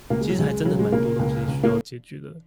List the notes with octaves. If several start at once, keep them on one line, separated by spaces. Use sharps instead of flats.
C#2 A#3
G#3
F#3
C#2 G#3
C#3 F#3
G#3
C#3 A#3
C#2
C#2
A#3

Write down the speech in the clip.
其实还真的蛮多东西需要解决的。